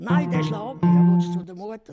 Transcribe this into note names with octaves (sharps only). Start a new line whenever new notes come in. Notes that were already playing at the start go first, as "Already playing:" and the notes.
F3
D#3
F3